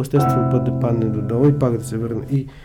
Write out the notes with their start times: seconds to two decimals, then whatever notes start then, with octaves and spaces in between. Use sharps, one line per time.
0.16 F1 C4 E4 F#5 E6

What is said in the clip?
естествен път да падне додолу и пак да се върне. И